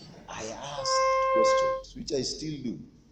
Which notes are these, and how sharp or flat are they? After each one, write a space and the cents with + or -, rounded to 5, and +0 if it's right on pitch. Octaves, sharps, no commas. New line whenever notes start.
C5 +15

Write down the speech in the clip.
I asked questions, which I still do.